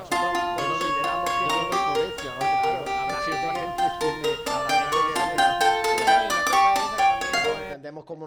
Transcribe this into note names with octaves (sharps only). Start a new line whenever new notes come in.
F4 A5
F4
C#5
C#5
F4
C#5
A#4 A#5
G4 D6
A#4
C#5
G4
A#4
G4
D5
G4
F4
F4 G5
A#4 A5
A#4 A#5
D5 A5
D5 G5
A#4 C#6
F4 A5
F4 G5
A4 G5
A4 A5
A5
E4 G5
D5 D6
D6
G4 C#6
D5 A5
C#5 G5
C#5
F5
A#4